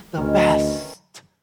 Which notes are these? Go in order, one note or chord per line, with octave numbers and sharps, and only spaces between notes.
D2 D#3 E3 C#4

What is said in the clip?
the best